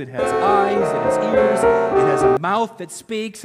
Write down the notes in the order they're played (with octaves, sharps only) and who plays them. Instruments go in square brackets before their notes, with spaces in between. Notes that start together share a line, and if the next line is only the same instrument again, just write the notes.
[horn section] A2 A3 C4 F#4 [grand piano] C5
[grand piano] A4
G4
[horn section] D#3 F#3 A3 D#4 [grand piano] A#4
[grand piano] C5
[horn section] C3 F#3 A3 [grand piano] C5
[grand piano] A#4
[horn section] A2 A3 D#4 F#4 [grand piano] G4
[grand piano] G4